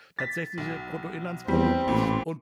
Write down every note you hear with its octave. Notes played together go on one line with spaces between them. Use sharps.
A6 B6
B1
E2 G3 C4
A1 A#2 B5